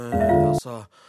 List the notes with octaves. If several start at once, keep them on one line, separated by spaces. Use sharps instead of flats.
E1 F5
E5
D3 F4 F5